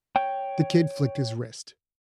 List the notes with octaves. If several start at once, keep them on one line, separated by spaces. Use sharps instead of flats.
C#5 G5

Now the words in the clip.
The kid flicked his wrist.